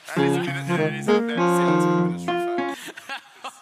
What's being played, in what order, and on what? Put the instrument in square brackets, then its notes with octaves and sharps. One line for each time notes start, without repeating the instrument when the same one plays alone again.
[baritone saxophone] C#3 [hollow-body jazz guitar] F3
[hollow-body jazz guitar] C#3
[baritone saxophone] F3
[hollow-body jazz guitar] C#2 [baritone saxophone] D#3
[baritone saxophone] G#3 [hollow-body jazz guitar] A#3
[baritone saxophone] F3 [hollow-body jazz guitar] C#4
[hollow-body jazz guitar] D#3
F2
F4
C#4